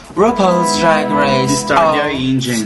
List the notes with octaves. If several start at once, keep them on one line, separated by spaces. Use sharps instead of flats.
G#3 B3 E4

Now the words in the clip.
RuPaul's Drag Race Start All Engine.